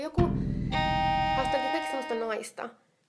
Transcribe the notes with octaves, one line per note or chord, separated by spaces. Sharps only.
E1 C2 D3
D#4 G5